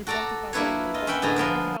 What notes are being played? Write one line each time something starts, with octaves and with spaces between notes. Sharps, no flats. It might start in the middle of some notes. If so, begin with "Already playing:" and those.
F#4 A4 D5 A5 A#5
A#3 D4 E4 B4 C#5
F4 D#5
C#4 E5 F#5 G5 B5
A2 D3 B3 G#4 A#5
F3 B3 A#4 C5